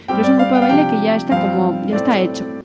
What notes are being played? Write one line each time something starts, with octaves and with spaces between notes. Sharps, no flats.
G2 G3 C4 G4 G5
D5
F5
G5
F5
C3 F3 D4 G4 G5
G2 F3 C4 F5
A2 A3 C4 D5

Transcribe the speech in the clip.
Pero es un grupo de baile que ya está como, ya está hecho,